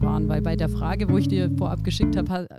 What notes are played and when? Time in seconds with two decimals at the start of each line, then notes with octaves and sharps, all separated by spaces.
0.01 A#1 G#3
1.08 G2 C#3 C#4 D4
1.65 G#1
2.02 B1 E2 A3 D4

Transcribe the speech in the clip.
waren, weil bei der Frage, wo ich dir vorab geschickt habe,